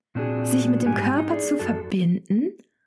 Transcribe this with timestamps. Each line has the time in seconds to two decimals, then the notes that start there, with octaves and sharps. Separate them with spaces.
0.15 A#2 C4 D4 F#4 G#4
0.85 G#2 G3 G4 F#5 G#5
1.18 D#4
1.31 G#4 D5
1.59 F#2 F#4 A4